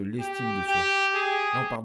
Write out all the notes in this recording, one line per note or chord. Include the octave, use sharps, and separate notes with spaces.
G4
G4
G#4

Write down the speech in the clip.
l'estime de soi. Là, on parle